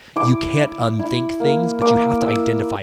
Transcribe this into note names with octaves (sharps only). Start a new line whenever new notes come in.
E4 D6
E4
E4
A#3
A#3 D6
E4 E6